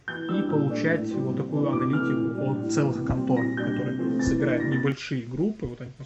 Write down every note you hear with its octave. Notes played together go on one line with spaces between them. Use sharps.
E3 G6
G3 D4 E6
A#2 E6
A3 D4
A2
G3 C4
C3
E3 A#3 D4
C3 D6
E3 A3 F6
A#2
G3 D4
A2
E3 A#3
C3
G3 C4
A#2 A#6
G3 D4 G6
C3
F3 A3 C4
E3 A6
A#3 D4
C3 A#6
A6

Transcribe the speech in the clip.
и получать вот такую аналитику от целых контор, которые собирают небольшие группы, вот они там